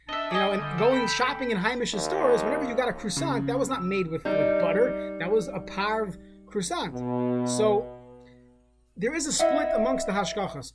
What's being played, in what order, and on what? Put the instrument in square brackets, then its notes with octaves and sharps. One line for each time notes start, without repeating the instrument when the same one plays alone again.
[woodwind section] D4 A5 [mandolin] D#5 E5
[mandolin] D5 D#5 [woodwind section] G#5
[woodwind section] D3 G3
[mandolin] A4
[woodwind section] G5 B5
[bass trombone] D#2
[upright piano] C#3
E6
[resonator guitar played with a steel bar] G3 D#4
[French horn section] B2
[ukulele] E4 D#5 E5 F#5